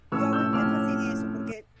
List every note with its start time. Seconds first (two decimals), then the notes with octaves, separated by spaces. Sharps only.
0.12 A2 F3 C#4 C#6 E6
0.33 E6 G6
0.53 A2 F3 C#4 D6 F6